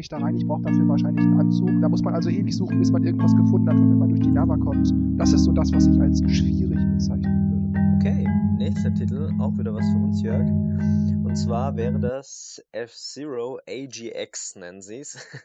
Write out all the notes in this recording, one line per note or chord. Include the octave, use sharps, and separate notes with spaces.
A#2 F3 A#3 D4
A#2 F3 A#3 D4
A#2 F3 A#3 D4
A#2 F3 A#3 D4
A2 E3 A3 C4
A2 E3 A3 C4
A2 E3 A3 C4
A2 E3 A3 C4
D#2 D#3 G3 C4 D#4
D#2 D#3 G3 C4 D#4
D#2 D#3 G3 C4 D#4
D#2 D#3 G3 C4 D#4
F#2 D#3 G3
F#2 D#3 G3
F#2 D#3 G3
F#2 D#3 G3
G2 E3 G#3
G2 E3 G#3
G2 E3 G#3
G2 E3 G#3
F#2 D#3 G#3
F#2 D#3 G#3
F#2 D#3 G#3
F#2 D#3 G#3